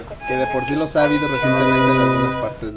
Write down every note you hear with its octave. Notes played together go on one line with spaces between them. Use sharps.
G#5
B4
C3 D#5